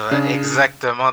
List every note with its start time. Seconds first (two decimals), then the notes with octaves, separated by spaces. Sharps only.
0.11 C#3 D4 G#4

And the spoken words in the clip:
va exactement